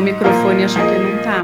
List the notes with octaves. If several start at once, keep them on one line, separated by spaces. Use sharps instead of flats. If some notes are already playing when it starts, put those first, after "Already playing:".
Already playing: G#2
A#2 F3 A#3 F4 A#4
F3 A#3 G#4 D#5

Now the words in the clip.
microfone acho que não está,